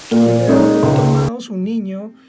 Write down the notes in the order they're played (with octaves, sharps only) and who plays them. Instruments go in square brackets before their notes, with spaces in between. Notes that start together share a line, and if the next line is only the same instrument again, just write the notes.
[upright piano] A#2
G#3 D#4 C#5
C#2